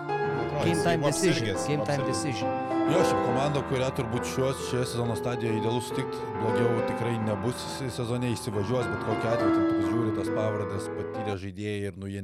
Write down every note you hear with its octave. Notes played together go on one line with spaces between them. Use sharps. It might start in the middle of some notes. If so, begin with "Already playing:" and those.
Already playing: D3 F4 F5
G#4 G#5
E2
F4 F5
C3 G#4 G#5
F2 E4 E5
G#2 C4 C5
E3 C4 C5
C3 C4 C5
E4 E5
C2
B4
C4 C5
E2
E2
F3 B3 B4
C3 A4
B2 G#4
G#4
B2
C3 A4
A4
C2
B3 B4
B2 C4 C5
E2
E2
B2
D2
F4 F5
C3
F4 F5
D5
E3 E4 E5
G#2
E3 B3 B4
A4
E3
G#4
C4 C5